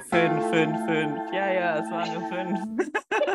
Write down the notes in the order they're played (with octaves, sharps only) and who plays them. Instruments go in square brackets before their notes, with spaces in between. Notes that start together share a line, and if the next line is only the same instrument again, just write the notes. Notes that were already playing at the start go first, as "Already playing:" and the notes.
[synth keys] A3 [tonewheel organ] E4 G5 A5 [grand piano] F4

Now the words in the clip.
fünf, fünf, fünf. Ja, ja, es waren nur fünf.